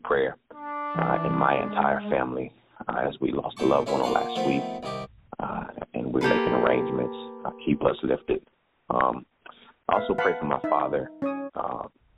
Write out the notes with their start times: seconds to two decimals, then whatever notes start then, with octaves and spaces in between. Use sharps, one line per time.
0.52 D4
0.96 E3
1.54 G#3
3.57 A#2 G5 A5 C#6
3.86 G#3 C#4 E4 A#4
4.03 A#3 F4 F#4 F5 F#5
4.35 D#3 F3 A3 B3 C4
4.83 C2 D#3 G4
6.21 A#3 G4 A4 B4
9.93 B4 E5 F5
10.18 B4 F5 F#5 A5 B5
10.64 D#4 E5
11.22 C#4 C#5 D#6